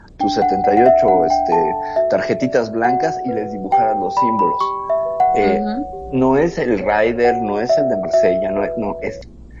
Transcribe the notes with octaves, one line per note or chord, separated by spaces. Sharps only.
D4 G5
F#5
D5 F#5
F#5
E5
D4 F#5
G5
A4 A5
F#4 E5
D5
F#4 F#5
B4
G4 G5
D5 B5
B5
G4 C#6
E5
B4
F#5
C#5
G4
G4
C#5
F#4 F#5
D5 E5
F#4 E5
B4
C#5